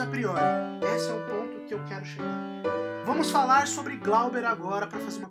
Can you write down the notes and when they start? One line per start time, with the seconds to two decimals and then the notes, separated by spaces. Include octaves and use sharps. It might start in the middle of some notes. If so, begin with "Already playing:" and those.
Already playing: C#3
0.36 G3 C#4 D5 F#5
0.82 E3 B4 D5
1.27 B3 D4
1.73 D3
2.19 G3 C#4
2.64 A2 B4 D5
3.10 F#3 A3 D4
3.56 A2
4.02 G3 C#4
4.48 E3
4.93 A3 C#4